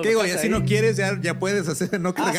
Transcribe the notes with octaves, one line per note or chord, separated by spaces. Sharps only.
C3 F#3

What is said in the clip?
¿Qué digo? Ya si no quieres, ya, ya puedes hacer, no Ah, sí.